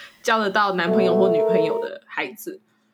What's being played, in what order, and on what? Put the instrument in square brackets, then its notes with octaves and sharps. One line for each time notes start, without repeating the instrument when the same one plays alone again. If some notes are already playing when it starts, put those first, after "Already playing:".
[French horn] B2 [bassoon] A3
[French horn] A#4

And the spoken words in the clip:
交得到男朋友或女朋友的孩子，